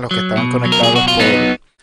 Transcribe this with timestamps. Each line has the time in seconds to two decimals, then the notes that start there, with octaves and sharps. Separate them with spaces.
0.11 F#3
0.37 B2
0.65 F#3
0.72 A#4
0.83 G#4
0.93 B2 F#4
1.08 F4
1.20 F#3 B3 D#4